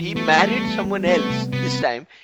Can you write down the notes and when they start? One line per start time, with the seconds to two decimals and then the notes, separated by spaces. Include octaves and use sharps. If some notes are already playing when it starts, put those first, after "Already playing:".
Already playing: E3
0.15 A3 B3
0.38 G3
0.62 B3
0.84 G3
1.06 A3 B3
1.30 C3
1.53 C3 B3